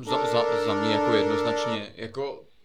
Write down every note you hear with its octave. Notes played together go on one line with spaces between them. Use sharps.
D4 A4 A#4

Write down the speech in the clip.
Za, za, za mě jako jednoznačně, jako